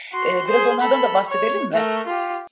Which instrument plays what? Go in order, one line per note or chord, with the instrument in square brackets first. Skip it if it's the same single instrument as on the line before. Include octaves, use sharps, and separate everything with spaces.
[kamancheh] F#4 C6
G#4 C5
A4 B5
C#5
A3 A#4
F4 G4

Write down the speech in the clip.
E, biraz onlardan da bahsedelim mi?